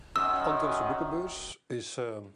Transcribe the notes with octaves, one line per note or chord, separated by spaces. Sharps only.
F#2 D#3 E6